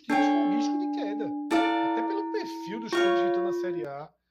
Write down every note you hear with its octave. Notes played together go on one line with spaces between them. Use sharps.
D4 A4 C#5 G5
E4 A4 D5 F5
F4 C#5 F5 C#6